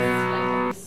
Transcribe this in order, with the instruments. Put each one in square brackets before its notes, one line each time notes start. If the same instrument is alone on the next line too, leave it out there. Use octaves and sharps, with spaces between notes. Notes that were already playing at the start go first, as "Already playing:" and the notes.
Already playing: [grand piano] B2 F#3 B3